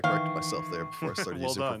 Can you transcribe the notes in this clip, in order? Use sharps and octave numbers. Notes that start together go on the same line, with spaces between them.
D#3 E3 F5 C#6 C7